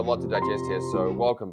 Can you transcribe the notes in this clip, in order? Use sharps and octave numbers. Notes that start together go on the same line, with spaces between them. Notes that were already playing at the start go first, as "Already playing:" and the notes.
Already playing: F2
C3
A#5
C3 C6
C3
C2